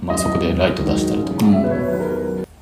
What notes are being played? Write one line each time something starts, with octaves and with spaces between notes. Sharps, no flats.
F#2 E3 D#5
F#2 E3
G#2 D#3 F#3
F#2 C#3 E3
E2 B2 F#3 E5
B4
C#5
E2 D#3 F#3 B4
A#4
A#4
C#3 F#3